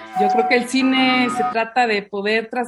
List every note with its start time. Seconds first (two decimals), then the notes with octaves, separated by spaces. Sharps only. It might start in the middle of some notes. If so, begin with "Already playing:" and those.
Already playing: A2
0.14 F#5
0.80 B2
0.97 C#3
1.13 C#3
1.30 B2 F#5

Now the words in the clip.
Yo creo que el cine se trata de poder